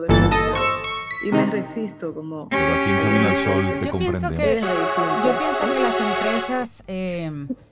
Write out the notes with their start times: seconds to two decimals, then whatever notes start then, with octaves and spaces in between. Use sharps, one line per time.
0.08 G1 A#2 E3 A4 A6
0.31 A4 D#5
0.53 C5 C#6 E6
0.84 C#6
1.11 B6
1.32 C3 D#3 D#4
2.51 C#4 G4
4.62 F#4 G#4 C#5 E5 F#5 C#6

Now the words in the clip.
desubicado. Y me resisto como... Pero aquí en Camino al Sol te comprendemos. yo pienso ¿eh? que las empresas eh,